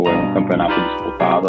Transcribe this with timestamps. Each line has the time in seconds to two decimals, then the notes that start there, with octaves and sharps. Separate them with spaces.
0.06 G2 B2 F3 D#5 A#5
0.68 D#4 F4 G4 B4 D5
1.20 C3 F#3 G#4